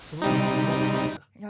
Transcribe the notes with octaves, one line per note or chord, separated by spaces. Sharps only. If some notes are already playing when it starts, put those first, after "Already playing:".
C3 G3 D#4